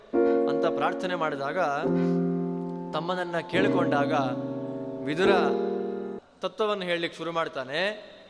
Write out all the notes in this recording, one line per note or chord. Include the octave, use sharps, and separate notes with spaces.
A#3 C#4 F4 A#4
F3 C4 G4
C3 D#3 A#3 C#4
G3 A#3 F4 G#4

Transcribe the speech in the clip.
ಅಂತ ಪ್ರಾರ್ಥನೆ ಮಾಡಿದಾಗ ತಮ್ಮನನ್ನು ಕೇಳಿಕೊಂಡಾಗ ವಿದುರ ತತ್ವವನ್ನು ಹೇಳಲಿಕ್ಕೆ ಶುರು ಮಾಡ್ತಾನೆ.